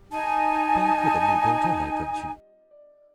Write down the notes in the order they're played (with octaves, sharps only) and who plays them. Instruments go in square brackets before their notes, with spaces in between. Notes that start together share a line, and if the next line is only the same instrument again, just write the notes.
[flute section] D#4 G#5 [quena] A5